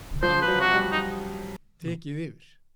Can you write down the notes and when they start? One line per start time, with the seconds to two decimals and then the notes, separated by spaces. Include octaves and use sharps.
0.22 F3 C5
0.42 B4
0.48 F#3
0.61 F#4
0.73 G3
0.92 D#4